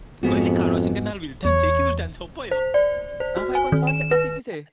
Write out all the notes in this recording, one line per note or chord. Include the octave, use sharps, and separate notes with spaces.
F2 G#2 B3 F#4
E2 C#5
C5
D5
C5
F#4
G#5
D#3
E7
B4